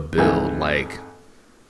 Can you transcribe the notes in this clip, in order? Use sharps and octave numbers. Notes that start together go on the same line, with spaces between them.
F2 G#2 E3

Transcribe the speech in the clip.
build. Like